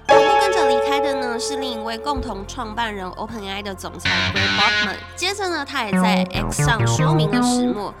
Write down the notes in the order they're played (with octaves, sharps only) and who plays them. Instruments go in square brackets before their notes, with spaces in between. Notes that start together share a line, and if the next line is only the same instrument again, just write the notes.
[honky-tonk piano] A4 C#5 G#5
[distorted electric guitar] F#2
G2
G#3
[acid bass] F#3
E1
D3
A#2
D#3
B3